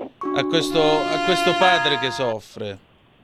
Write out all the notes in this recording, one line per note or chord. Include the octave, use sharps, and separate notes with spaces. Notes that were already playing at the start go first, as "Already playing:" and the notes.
D4 F#4 C#6
F4
A#5 D#6 G#6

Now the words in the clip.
a questo, a questo padre che soffre?